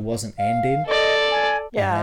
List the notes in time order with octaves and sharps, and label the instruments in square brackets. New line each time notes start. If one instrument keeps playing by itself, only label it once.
[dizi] F5
[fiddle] A4 D5 [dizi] D#5
[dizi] G#5